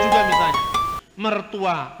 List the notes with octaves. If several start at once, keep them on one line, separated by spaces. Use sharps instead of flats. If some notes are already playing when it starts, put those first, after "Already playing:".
Already playing: G#4 C5 D#5
G#5
B5
C#6
D6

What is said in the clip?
juga misalnya mertua